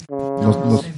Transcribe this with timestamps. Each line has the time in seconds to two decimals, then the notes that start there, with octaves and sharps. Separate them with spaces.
0.11 C#3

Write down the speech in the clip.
No, Nos- no nos- sé.